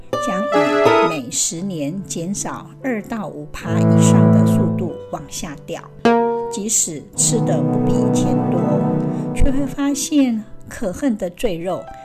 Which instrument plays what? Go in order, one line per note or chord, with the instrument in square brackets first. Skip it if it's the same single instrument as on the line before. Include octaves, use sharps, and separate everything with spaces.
[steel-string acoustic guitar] D5
[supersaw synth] D4 G#4 E5
[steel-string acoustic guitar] E4 A4 A#4 [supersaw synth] D#6
[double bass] A2 E3
[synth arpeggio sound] A#3 [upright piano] A#4
[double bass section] B2 D3 D#3 F#3 A3 B3